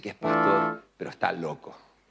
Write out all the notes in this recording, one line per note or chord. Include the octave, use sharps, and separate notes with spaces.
E3 A3 D4 F4 A4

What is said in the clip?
que es pastor, pero está loco.